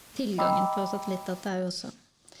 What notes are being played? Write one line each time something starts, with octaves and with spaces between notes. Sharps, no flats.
D#5 G5 A#5 B5 D6 E6